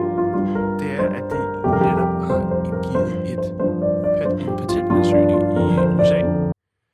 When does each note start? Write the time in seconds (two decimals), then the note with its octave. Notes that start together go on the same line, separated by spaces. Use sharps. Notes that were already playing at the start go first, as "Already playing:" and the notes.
Already playing: G2 F3 F4 G4 A#4
0.18 F4
0.34 G2 G3 F4
0.55 A#4
0.99 G2 G3 C5
1.31 A#4
1.64 F2 C3 G3 G4
1.73 A#4
1.81 G4
1.97 G4
2.30 F2 C3 G3 C5
2.51 C5
2.72 A#4
2.95 G2 F3 C5
3.38 C5
3.60 G2 F3 C5
3.82 D5
4.04 D5
4.25 G2 F3 C5
4.48 G4
4.69 F4
4.90 G2 F3 F4
5.12 D4
5.33 F4
5.56 F2 D3 F3 A#4
5.77 C5
5.99 D5
6.21 F2 D3 F3